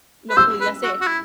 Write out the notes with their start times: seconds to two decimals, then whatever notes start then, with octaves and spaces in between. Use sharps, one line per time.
0.30 B4
0.37 C5 E6
0.61 B4
0.83 F#4
1.01 F#4
1.07 E4